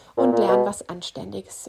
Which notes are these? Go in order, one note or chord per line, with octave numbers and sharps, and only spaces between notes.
A#2
A#2
B2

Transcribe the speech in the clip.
und lern was Anständiges.